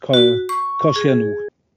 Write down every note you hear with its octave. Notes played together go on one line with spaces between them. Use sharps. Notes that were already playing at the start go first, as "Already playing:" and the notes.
F#4
C#6
G#4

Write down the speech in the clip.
Hva, hva skjer nå